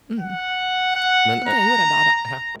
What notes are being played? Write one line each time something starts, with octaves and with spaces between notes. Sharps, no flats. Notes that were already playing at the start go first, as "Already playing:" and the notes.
F#5
F#5
A#5